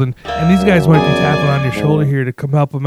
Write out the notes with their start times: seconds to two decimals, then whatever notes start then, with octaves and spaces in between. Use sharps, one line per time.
0.25 D2 G3 A#3 E5
0.59 F#2
0.94 F3 B3 C#4 G#4 D5 G#5
1.74 G#2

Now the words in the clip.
and and these guys might be tapping on your shoulder here to come help them